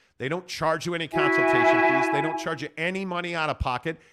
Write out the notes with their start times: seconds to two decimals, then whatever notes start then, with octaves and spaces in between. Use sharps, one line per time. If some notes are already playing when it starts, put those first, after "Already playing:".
1.13 E4 F#4 E5 G#5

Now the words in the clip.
They don't charge you any consultation fees. They don't charge you any money out of pocket.